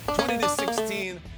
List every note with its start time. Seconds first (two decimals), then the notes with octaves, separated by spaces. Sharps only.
0.08 D4
0.19 C#4
0.28 A#3
0.43 D4
0.59 C#4
0.68 A#3
0.78 A3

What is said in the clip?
20 to 16,